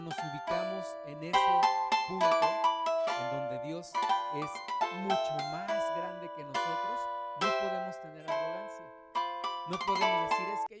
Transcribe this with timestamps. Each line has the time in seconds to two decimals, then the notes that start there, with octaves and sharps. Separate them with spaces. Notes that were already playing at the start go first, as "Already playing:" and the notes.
Already playing: G4
0.11 G5
0.18 F5 A5
0.47 E4 B4 D5
1.33 G4 C5 G5 B5
1.63 A5 C6
1.92 A5 C6
2.21 E4 B4 D5
2.31 D6
2.42 A5 C6
2.64 B5 D6
2.86 E5
3.07 F4 B4 D5 F5 A5
3.94 F4 B4 D5 B5
4.02 A5
4.09 G5 B5
4.42 D6
4.55 C6
4.68 B5
4.81 F4 A4 C5 F5 A5
5.10 E5 G5
5.39 F5
5.68 E4 B4 D5
6.54 F4 B4 D5
7.41 G4 C5 E5 G5
8.28 E4 A4 C5
9.15 F4 C5 B5 D6
9.44 B5 D6
9.73 D6
9.81 C6
9.87 B5 D6
9.95 C6
10.01 E4 A4 D5 B5 D6
10.31 A5 C6